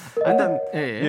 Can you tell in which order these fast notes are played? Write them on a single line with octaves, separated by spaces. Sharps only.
A#4 D#5 C#5 F#5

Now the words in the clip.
안 일단, 돼. 예, 예.